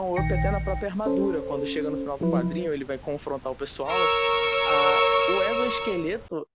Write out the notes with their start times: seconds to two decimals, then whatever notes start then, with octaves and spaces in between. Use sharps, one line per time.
0.16 A#1 D#3 G5 A#6 C#7
1.06 C#4 A4 C5
2.21 F3 F#3 E4 B4
3.87 A#4 C#5 C#6 E6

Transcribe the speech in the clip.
um up até na própria armadura. Quando chega no final do quadrinho, ele vai confrontar o pessoal. A, o exoesqueleto,